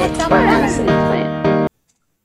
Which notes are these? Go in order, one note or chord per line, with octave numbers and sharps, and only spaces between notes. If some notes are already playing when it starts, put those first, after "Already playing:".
Already playing: D#3 G3 A#3 D#4
D#3 G3 A#3 D#4
D#3 G3 A#3 D#4
D#3 G3 A#3 D#4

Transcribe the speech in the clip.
Bueno, sí, está bien.